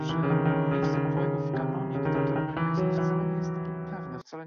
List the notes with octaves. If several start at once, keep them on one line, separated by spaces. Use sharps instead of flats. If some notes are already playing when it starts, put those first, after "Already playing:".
Already playing: C3 D#3
E3
C#3
D#3
D#3
C#3
C#3
D#3
C#3
D#3
C#3
C3
C#3
D#3
C#3
D#3
E3
F#3
E3